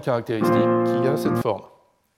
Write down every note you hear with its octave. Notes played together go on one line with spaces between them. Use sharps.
A#2 F3 C4 F4 C5
A#2 F3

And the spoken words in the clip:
caractéristique qui a cette forme